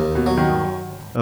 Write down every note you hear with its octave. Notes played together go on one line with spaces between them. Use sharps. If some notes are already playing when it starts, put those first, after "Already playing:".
Already playing: D#2
B2
F#3
D#3